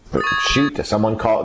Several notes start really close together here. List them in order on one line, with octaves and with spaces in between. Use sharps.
D#6 A6 C#6 G#6